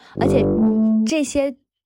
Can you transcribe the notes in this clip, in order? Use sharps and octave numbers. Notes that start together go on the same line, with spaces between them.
G1
A3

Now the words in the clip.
而且这些。